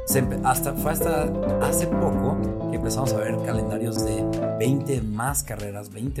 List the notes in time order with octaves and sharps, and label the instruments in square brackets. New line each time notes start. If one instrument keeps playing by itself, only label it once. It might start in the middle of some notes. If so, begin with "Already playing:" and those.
Already playing: [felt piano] C5
G2
E3
E3
G2
E3 B4
G2
C5
D5
G2 C5
B4
E3 C5
G2
G2
A2
E3
A2
A2 C5
E3
A2
A2
A2
E3
D5
A2 E5
E3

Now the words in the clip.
hasta, fue hasta hace poco que empezamos a ver calendarios de 20 más carreras, 20,